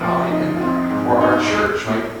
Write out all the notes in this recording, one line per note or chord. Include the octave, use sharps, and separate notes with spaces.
F3
D#4
C4
G#2
D#4